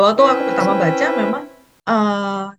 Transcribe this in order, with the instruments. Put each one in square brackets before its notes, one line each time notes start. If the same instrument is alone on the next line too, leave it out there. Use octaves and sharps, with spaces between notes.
[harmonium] C4 C#4 E4 B4 E5 G5